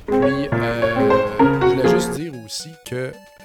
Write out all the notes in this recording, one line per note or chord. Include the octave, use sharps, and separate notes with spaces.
G#3 C4
C#5
A#2
C#5
G#3 C4
C5
C#3 A#4
F#4
F3 A#3 G#4